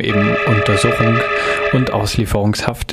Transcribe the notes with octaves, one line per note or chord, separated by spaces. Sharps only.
G#4 D5 E5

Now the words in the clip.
im Untersuchung und Auslieferungshaft